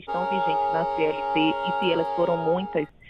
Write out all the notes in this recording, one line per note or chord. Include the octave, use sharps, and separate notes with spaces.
C#4 G#4 A#4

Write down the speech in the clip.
estão vigentes na CLT e se elas foram muitas,